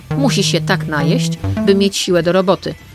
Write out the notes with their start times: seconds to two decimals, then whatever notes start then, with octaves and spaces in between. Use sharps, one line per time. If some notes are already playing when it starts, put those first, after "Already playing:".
0.11 D#3
1.00 E3
1.44 G2
1.57 A3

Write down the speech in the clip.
Musi się tak najeść, by mieć siłę do roboty.